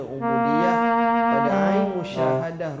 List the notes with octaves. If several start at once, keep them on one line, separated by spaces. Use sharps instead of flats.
A#3
G3
C3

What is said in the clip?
ubudiyah pada ain musyahadah